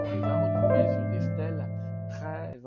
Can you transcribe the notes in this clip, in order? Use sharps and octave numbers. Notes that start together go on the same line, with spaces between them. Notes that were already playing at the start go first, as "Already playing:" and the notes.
Already playing: G#2 D4 D5
G#2
E5
E3
G#2 E5
D5
C5
B3 D5
G#2
E3